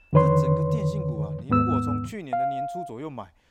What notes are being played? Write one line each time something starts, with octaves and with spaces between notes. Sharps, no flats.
F2 D3 D#3 B4 C#5 C6
D#2 G#2 B3 E6
F5